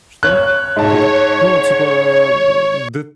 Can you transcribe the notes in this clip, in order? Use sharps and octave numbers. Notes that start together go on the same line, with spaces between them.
C#5 F#6
G#2 C#5 A5